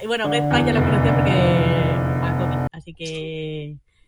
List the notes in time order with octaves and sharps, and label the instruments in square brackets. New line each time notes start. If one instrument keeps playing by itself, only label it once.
[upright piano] D3
E2
F1
D3
F3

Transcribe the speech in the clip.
Y bueno, Get Pack ya lo conocía porque a Koki, así que